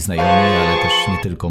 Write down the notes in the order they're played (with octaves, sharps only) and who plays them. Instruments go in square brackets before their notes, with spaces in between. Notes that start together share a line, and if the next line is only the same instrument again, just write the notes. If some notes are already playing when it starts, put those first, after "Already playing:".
[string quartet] F3 F4 G#4 [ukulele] B4 C5 F5 [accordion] A5 [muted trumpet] C#6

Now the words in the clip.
znajomi, ale też nie tylko